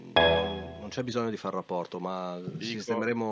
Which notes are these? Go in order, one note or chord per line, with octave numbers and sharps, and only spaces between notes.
E2 G#5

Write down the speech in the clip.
non, non c'è bisogno di fare rapporto, ma gli sistemeremo...